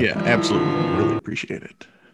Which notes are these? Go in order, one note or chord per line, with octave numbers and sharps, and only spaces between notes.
D#3 F3 G3
E4
D3
E3
A2